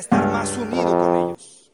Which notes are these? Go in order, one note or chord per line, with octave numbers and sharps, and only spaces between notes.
C#2 G2
F2